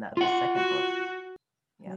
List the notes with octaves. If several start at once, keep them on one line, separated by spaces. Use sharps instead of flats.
F4 F#5
F#4